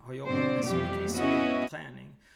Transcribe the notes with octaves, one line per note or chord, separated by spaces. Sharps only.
G2 B2 D3 C4 C5 D5
F2 E3 G3 G4
B3 C#4 E4 F#4 D#5